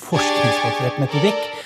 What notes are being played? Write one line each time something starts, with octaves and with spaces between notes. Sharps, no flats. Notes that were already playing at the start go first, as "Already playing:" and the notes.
D4 G4 G#4 G#5 C#6 A6
A4 A#4 D5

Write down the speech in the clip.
forskningsbasert metodikk